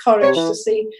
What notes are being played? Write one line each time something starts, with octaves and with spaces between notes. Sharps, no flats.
C3 C#5
E3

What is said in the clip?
courage to say,